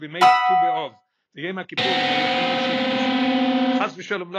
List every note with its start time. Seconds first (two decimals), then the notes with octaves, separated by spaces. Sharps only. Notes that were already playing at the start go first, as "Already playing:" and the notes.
0.21 F#5 B5 D#6 E6
1.78 B3 C4